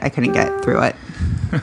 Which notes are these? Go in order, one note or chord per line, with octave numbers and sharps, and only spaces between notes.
G4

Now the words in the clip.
I couldn't get through it.